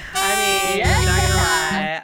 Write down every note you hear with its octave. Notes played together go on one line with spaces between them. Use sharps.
G4 G5
C#2 G2 F#4
G3